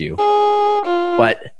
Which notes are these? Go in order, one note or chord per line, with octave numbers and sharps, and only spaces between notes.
G#4
F4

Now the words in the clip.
you. But